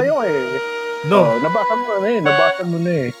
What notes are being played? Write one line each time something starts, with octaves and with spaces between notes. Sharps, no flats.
A#4
B4
C#5 F#5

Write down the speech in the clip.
again, yun eh. no, Oh, nabasa mo na eh. Nabasa mo na eh.